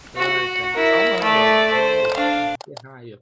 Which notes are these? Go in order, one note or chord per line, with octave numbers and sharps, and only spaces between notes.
F#4
E4 A#4
A3 D5
C5
D4 F5